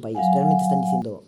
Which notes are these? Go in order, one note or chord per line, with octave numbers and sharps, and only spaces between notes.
F#3 F5 F#5 G#5